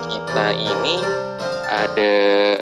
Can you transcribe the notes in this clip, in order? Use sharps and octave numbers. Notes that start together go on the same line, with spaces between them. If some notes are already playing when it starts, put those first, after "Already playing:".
Already playing: E2 A#3
E2 C3 E3 D5
F2 C3 E3 A#3 D4
C5
C3 G3 D4 D5
D3 F3 C4 E5
F5
A5
F2 D3 F3 G5